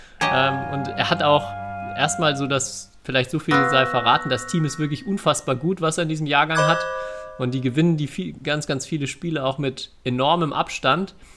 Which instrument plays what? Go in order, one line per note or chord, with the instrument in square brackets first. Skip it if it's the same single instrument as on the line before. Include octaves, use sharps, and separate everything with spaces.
[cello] G2 G3 [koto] F#3 G4 D#5 [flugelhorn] F5 [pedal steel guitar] G#5
[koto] B3 F4 [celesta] C#6 E6 F#6 [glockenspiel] A#6
[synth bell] C5 D#5 B5 D6 F#6 G#6